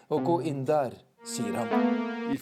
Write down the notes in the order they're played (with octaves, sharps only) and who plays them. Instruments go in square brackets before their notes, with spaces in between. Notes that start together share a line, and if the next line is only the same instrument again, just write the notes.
[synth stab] C3
[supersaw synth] A#3
[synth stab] A3 B3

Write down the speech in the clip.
å gå inn der, sier han. Il